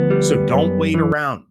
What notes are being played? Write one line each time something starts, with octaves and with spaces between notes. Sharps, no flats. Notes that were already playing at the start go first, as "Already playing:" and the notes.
Already playing: D2 F3 B3
G3
F#2
E3